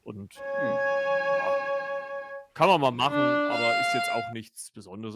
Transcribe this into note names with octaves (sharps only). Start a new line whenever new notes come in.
C#5 G#5
D4
F5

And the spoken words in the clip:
Und hm. ja, kann man mal machen, aber ist jetzt auch nichts Besonderes.